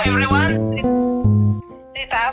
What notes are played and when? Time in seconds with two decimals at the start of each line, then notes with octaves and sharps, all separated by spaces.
0.05 G2
0.31 G2
0.49 A2
0.84 B3
1.24 G#2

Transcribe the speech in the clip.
everyone? Cerita